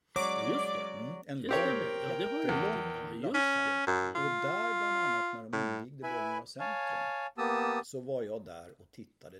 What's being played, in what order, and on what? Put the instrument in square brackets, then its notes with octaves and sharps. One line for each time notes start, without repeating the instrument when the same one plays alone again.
[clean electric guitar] F#3 [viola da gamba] G#3 D5 [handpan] C#5 [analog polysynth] D6
[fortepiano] C4 G4 C#5 [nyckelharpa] A#4 G5
[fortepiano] E2
[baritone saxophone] C#4
F#2
F4
A2
[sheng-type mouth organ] E4 B4 E5 G#5 B5
C#5 F5 G#5 A5
A#3 B3 G4 A5 D#6 E6